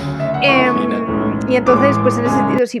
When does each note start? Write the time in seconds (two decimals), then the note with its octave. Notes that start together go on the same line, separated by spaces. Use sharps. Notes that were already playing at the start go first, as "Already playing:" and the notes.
Already playing: D2 C#3 F#3
0.20 E5
0.34 F#5
0.48 F#2 E3 A3 C#4 C#6
1.08 B1 A2 E3 G#3 C#4
1.66 A1 A2 E3 G#3 D6
2.25 F#2 C#3 G#3 C#4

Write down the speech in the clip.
em, y entonces, pues en ese sentido sí.